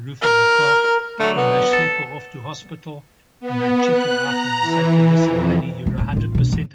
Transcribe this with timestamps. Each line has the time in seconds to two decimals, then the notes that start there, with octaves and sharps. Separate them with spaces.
0.22 A#4
1.20 D3 F#3 A3
1.37 B3
1.73 A4
3.40 B3
3.90 F#6
4.23 A#5
4.61 E3
5.24 F2
5.86 C2 A#3
5.98 D#1 A#3
6.13 A1 F4
6.35 A#1 B2
6.52 E2